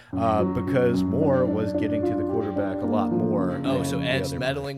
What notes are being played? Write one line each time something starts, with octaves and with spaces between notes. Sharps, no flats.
F#2
F#3
F#2
F#2
D4
D4
D4
F4
G4
D4
A#3
F3
C#3
C#3